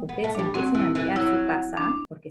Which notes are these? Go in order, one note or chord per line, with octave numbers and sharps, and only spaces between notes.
B3
A3
D4
G3
F#3 C4
E3 E4
E3
F#3 E4
D4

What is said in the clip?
que ustedes empiecen a mirar su casa, porque